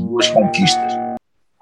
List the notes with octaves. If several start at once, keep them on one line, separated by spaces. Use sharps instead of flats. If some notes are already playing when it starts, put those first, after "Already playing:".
Already playing: A#2
D#5
G5
F#5